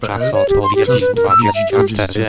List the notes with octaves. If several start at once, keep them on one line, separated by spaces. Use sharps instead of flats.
D#5
C#5
G4
C6
G4
B4
B4
A#4
E6
A#5
E5
G4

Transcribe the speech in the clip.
czas odpowiedzi czas odpowiedzi 24 24